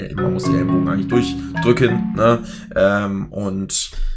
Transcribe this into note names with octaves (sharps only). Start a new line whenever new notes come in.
C3 F#3 F#4
A#2 E3 C#4
E3 G3 C#4
D2 C#4 G#6
E3 A#5 G#6
F#3 A3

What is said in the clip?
man muss die Ellenbogen eigentlich durchdrücken. Ne? Ähm, und